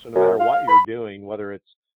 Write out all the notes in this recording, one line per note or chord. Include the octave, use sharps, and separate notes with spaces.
F#2
F5
B5